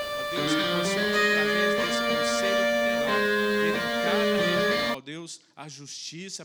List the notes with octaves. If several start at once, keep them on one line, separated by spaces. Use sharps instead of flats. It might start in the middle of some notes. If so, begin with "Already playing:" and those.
Already playing: D5
D3
D#3
G3
F3
G3
G#3
D#5
D5
A#3 D5
A#3
D5
G#3 C5
A#3 D5
G#3
F3 D5
G#3
A#3